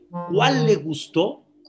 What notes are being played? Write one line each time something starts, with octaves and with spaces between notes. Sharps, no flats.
F3
D#3
D#3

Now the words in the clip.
¿Cuál le gustó?